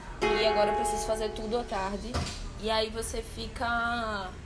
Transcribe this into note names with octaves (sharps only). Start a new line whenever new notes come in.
A3 F#4 G#4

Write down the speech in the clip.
e agora eu preciso fazer tudo à tarde. E aí você fica.